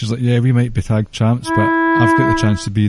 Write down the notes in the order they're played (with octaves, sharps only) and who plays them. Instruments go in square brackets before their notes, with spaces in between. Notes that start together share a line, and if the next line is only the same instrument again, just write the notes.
[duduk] E4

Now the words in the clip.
He's like, yeah, we might be tag champs, but I've got the chance to be